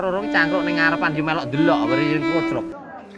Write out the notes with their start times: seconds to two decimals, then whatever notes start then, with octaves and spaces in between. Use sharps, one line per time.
0.19 D4
1.54 D4
1.86 E4
2.20 E4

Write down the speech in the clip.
roro ki cangkruk ning ngarepan yo melok delok sing kocrok.